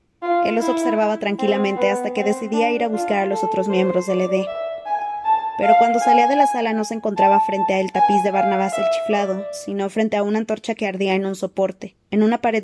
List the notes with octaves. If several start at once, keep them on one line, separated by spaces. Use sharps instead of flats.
F4
E4
C4
B3
C4
D4
F4
A4
C5
D5
E5
G#5
A5
F5
G#5
A5
A5
G#5
F5
E5
D5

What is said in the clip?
Él los observaba tranquilamente hasta que decidía ir a buscar a los otros miembros del ED. Pero cuando salía de la sala no se encontraba frente a el tapiz de Barnabás el chiflado, sino frente a una antorcha que ardía en un soporte, en una pared